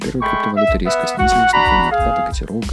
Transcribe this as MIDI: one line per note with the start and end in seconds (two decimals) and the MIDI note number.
0.22 0.50 56
0.22 0.50 57
0.22 0.50 79
0.22 0.50 83
0.22 0.50 85
0.56 0.74 76
0.86 1.15 59
0.86 1.15 76
1.19 1.53 66
1.19 1.53 78
1.53 1.90 62
1.53 1.90 66
1.53 1.90 82
1.53 1.90 83
1.91 2.28 68
1.91 2.28 77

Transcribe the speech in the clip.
первой криптовалюты резко снизилась на фоне отката котировок